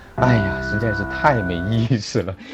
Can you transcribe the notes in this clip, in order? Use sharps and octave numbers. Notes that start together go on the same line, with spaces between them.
C2 E4 F#6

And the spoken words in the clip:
哎呀，实在是太没意思了。